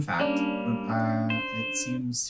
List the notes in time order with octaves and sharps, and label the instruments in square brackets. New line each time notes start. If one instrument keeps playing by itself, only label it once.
[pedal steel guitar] G3 A#3 [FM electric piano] C#4 D4
[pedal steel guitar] C5